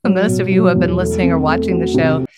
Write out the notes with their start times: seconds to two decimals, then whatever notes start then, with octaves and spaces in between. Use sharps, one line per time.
0.04 F#3
0.28 B2
0.52 F#3
0.75 E2
0.99 A3
1.22 C4
1.47 A3
1.70 F#4
1.94 C3